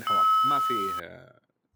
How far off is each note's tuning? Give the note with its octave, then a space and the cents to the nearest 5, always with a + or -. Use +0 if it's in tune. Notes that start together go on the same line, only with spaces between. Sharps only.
E6 -35